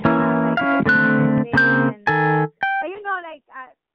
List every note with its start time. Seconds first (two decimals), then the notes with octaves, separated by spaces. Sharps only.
0.05 E3 A#3 C#4 E4
0.57 C#4 E4 F5
0.86 D3 A3 C4 F#6
1.53 C#3 A#3 C4 G6
2.07 D#3 A4 G#5
2.63 G5